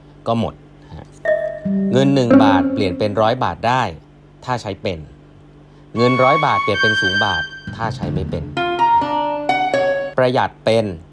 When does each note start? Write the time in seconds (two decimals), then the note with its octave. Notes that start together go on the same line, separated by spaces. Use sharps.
1.25 D#5 E5
1.65 G3
2.31 C4 C#4
5.98 C#6
6.75 G6
7.67 G2
7.84 C3
8.03 D3 C#4
8.16 E2
8.29 C#3 D4
8.57 F4
8.79 A#5
9.01 D4
9.49 F#5
9.74 C#5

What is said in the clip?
ก็หมด เงิน 1 บาทเปลี่ยนเป็นร้อยบาทได้ ถ้าใช้เป็นเงินร้อยบาทเปลี่ยนเป็นสูงบาทถ้าใช้ไม่เป็นประหยัดเป็น